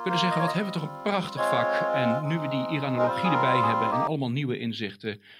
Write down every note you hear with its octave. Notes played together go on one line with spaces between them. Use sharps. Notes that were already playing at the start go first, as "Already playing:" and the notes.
Already playing: A#3 F4
C5
D#5
C#5
D#5
G3 C4 F4
G#3 C4 F4 C#5
G#3 C4 D#4
A#4
G3 C4 F4 C5
G#4
A#4
G#4
A#3 D#4 G4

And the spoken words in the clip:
Kunnen zeggen, wat hebben we toch een prachtig vak. En nu we die Iranologie erbij hebben en allemaal nieuwe inzichten,